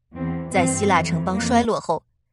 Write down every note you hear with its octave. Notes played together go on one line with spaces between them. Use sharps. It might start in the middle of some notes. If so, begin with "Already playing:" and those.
E2 E3 C4
G2 E3 C4
F2 E3
F2 A#3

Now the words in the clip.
在希腊城邦衰落后，